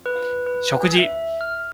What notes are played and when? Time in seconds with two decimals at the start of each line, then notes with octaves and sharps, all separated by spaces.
0.06 B4
0.47 B4
0.99 E5
1.41 F6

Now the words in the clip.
食事、